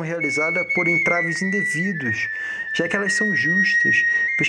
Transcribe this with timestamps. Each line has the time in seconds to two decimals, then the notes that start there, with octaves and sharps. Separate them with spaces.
0.20 C#7
0.69 C#7
0.77 C7
0.85 C#7
1.02 C7
1.15 B6
1.28 A#6
1.41 B6
1.84 A#6
1.94 A6
2.04 A#6
2.25 A6
2.59 A#6
2.65 A6
3.06 A#6
4.28 C7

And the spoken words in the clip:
realizadas por entraves indevidos, já que elas são justas, pois